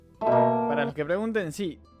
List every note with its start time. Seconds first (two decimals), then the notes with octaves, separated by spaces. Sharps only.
0.21 A3
0.26 B2
0.32 A#3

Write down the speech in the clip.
Para los que pregunten, sí,